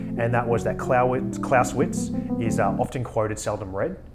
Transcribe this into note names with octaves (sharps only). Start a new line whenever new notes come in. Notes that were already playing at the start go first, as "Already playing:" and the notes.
Already playing: A#2 F3 A3 C4
F#4
F2 C#3 F#3 F#4
F4
A#2 G3 E4
D4
C#4
C4
A2 F3 G#3 A#3
B3
C4
B3
F#2 D3 F#3 A3 C4
D4